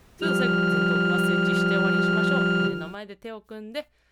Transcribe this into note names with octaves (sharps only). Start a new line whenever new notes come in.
F3 G3 F6